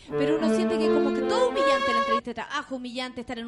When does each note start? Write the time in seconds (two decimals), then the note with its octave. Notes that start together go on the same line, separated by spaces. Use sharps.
0.11 D3
0.42 A3
0.83 F4
1.20 C4
1.58 C#5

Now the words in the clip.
Pero uno siente que como que todo humillante la entrevista de trabajo, humillante estar en